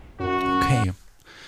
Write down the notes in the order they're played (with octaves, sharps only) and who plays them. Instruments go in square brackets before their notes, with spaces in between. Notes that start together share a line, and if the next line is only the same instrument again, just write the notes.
[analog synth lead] F#2 [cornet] F#4